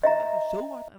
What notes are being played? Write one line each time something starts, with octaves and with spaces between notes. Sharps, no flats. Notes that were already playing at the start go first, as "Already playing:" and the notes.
D#5 E5 A#5